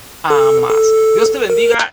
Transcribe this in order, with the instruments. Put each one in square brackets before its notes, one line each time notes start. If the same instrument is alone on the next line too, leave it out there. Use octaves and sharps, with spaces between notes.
[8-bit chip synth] A4
A4
A#4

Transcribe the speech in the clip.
a más. Dios te bendiga